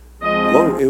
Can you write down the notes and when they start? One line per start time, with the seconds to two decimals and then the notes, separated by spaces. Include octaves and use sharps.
0.22 F3 G#3 C4 D#5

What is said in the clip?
low, it